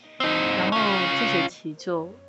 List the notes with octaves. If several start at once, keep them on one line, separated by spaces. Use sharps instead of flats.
C4 D#4
C#4 F4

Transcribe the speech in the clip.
然后这学期就